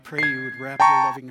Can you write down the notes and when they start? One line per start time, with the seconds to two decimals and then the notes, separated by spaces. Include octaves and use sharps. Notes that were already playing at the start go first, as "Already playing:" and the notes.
0.18 G#6 C7
0.80 G5 A5 A#5 C#6